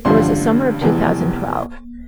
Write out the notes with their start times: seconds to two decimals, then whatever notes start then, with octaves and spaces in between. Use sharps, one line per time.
0.05 A1 G2 D3 F3 C6
0.81 F1 E2 E3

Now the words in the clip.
It was the summer of 2012,